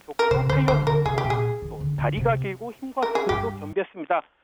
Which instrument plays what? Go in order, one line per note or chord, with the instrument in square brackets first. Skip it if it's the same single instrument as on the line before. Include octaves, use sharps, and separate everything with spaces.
[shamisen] A#4
[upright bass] C3 [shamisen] C5
[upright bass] D3 [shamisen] C5
[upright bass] D3 [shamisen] C5
[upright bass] C3
[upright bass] D3 [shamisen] A#4
[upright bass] C3 [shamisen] G#4
[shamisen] G4
[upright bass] A#2
[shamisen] G#4
[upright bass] D#3
D3
D3
C3
[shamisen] A#4
G#4
[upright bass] G2 [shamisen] G4